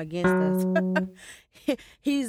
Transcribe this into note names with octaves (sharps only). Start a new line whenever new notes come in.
F#3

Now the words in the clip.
against us. He's